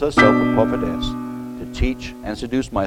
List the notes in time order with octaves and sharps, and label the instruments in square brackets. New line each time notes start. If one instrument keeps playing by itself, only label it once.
[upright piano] B2 D4 D6 E6 G6 B6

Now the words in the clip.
herself a prophetess, to teach and seduce my